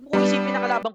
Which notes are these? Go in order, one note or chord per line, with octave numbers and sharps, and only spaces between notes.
G3 B3 D4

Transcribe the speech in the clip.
mo ko isipin na kalaban